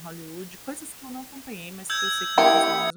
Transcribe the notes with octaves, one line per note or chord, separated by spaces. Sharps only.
E6 G6 G#6
A#3 E4 G4 D#6 G#6 C#7